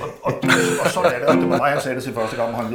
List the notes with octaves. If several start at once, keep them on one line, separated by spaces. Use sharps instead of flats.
D2 C3 F3
C2 C3 F3